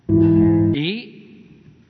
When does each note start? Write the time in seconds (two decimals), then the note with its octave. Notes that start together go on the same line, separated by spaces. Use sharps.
0.09 G#2 E3
0.36 G#2